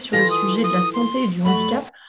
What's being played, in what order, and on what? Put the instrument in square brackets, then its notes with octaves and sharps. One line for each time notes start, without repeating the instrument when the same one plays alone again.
[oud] E3 F4 A4 [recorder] A#6
[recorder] D#6
D#6
C6
[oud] F#2 A3 F#4 [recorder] B5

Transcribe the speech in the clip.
sur le sujet de la santé et du handicap.